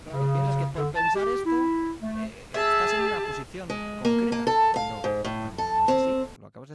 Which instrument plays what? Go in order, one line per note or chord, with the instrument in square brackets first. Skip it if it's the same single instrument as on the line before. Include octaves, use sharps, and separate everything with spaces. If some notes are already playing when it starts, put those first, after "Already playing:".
[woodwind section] C#3
D3
A5
G4
E4
A3
[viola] G#4 A5 [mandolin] E5
[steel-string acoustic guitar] G#3
A#3
A#3
A4
F5
G#2
A2
A4
C4